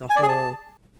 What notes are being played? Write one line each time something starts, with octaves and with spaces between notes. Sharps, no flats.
G#5
D5
G#4
A5